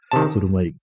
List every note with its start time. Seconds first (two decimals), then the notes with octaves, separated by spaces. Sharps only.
0.11 C3 D#3 A5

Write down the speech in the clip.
それ前